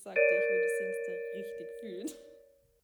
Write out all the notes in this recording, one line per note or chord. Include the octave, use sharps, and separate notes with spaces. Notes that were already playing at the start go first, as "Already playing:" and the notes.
A#4 C#5 D5 A6 D7 D#7